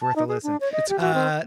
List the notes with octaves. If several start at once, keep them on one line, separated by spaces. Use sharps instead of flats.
A5
D#4
G#4
D4
C#5
D#5
G4
F#4
C4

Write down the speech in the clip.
worth a listen. It's great. Uh,